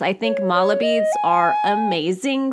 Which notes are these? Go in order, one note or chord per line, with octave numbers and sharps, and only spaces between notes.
C#5
C#5
D#5
G#5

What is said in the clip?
I think mala beads are amazing